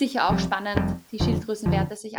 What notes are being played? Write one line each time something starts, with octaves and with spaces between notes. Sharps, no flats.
F1 F2 C3 G3
F1 F2 C3 G3
F1 F2 D3 F3
F1 F2 D3 F3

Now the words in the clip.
sicher auch spannend, die Schilddrüsenwerte sich